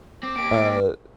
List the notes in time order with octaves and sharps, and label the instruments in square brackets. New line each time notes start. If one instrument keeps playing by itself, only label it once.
[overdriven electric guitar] C4 [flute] D6
[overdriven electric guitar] A#3 G4 [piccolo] D7